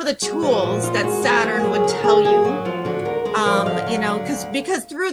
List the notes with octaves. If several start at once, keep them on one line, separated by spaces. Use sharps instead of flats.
G#3 F#4
F3
F#4
A#2
D#4 F4
G#3 F#4
F3 G#4
A#3 F#4
F#3 G#4
G#4
D3
A#4
D3 G#4
A#3 G#4
F#3 F#4
F3 F4
D3 F#4
D2 A#4
G#3 A#4
F3 D5
D#5
D3 F5
F#3
D3
D2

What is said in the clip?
of the tools that Saturn would tell you, um, you know, because because through